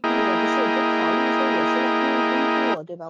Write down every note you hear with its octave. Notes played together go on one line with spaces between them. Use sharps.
A#3 E4 G#4 D#5 G5 A#5